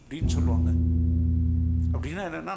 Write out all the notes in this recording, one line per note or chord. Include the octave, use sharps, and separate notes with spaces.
A#1 E2 A#2